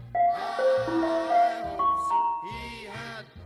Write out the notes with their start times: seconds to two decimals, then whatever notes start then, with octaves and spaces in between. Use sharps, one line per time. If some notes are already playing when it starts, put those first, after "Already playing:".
0.15 F5
0.41 G5
0.59 C5
0.87 E4
1.03 E5
1.30 F5
1.79 C#6
2.10 A#5